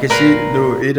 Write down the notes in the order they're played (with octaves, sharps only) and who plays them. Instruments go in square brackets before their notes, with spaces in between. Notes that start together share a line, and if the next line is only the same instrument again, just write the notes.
[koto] A#2 A#4 B4 F5 A#5